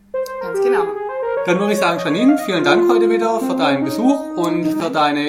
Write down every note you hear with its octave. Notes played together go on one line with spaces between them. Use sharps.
C5
C5
A#4
G4
G#4
G#4
C5
A#4
C#5
C#5
D#5
D#5
C#5
D#5
F5
D#5
D#5
F4
C4
C#4
D#4
D#4